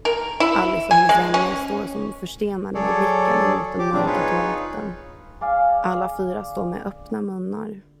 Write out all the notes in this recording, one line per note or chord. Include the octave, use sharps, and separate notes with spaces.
A#4
E4
G#5
G#3
C#4
F#3 G#4 A4 C#5 D5
G4 D6
A#2 C#3 F#3 G3 C4 D4
D#4 F4 G#4 B4 C#5
G#4 D5 F5 G#5